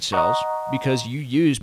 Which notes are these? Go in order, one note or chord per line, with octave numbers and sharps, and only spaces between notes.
D#5 F#5 A#5 C#6